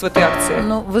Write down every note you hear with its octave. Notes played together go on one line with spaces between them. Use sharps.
A#1 C#5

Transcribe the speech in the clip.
в этой акции? Ну, вы